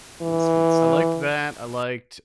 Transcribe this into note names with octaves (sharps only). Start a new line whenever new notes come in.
E3